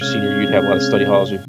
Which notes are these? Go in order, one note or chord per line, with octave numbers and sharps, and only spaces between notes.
C3 G#3 C#4 F5 G#6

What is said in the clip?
senior, you'd have a lot of study halls, or you could